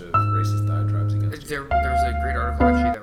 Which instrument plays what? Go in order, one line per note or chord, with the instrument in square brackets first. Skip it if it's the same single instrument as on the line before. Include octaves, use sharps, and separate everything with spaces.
[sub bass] G#2 [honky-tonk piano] E6
[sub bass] D2 [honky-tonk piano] F5
[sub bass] D2 [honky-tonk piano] B3 F5